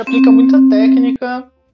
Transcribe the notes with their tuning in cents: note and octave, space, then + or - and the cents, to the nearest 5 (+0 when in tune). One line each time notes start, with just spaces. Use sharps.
C4 +20